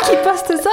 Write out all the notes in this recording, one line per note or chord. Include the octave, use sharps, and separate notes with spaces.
C#5 F#5 D6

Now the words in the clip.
qui poste ça?